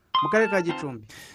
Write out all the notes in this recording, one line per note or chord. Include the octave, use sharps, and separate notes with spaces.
C6 D#6
A#4 A5
C4 D#4 F4 C5 A5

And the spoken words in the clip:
Mu karere ka gicumbi.